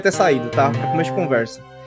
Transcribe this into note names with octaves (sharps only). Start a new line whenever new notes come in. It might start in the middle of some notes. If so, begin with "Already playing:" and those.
D#3
A#2
C3